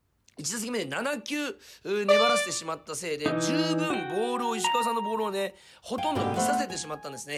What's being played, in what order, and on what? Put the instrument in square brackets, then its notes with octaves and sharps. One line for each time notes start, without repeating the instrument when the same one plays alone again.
[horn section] D5
[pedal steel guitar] E3 D#4
F#4 G5
A#5
[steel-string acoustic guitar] F5 G5 G#5
G#2 B2 D3 G3 A#3 G4
A3 B3 C5 E5 F#5
G#5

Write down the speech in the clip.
1打席目で7球粘らせてしまったせいで、十分ボールを、石川さんのボールをね、ほとんど見させてしまったんですね。